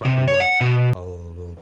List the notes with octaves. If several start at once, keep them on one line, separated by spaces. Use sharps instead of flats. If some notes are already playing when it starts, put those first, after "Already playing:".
C3
C#5
F#5
B2